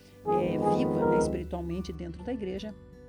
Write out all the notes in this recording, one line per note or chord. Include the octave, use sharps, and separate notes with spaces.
F2 D#3 G#3 B3 G#4
G#4
A#4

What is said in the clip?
é, viva né, espiritualmente dentro da igreja,